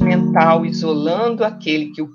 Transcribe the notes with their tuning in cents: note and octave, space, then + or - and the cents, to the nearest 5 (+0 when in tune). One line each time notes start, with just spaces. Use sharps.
D#3 +0 F#3 +0 A#3 -35